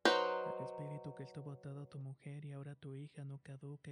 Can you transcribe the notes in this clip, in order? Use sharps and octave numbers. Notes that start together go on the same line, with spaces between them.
F#3 D#4 B4 C5